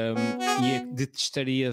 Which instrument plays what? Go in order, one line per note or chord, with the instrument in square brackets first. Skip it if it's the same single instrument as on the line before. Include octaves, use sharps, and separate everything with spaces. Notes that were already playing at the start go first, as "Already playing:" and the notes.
[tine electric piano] B3 [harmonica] C#4
[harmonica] F#4
G#4
G4
F#4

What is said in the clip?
um, e é, detestaria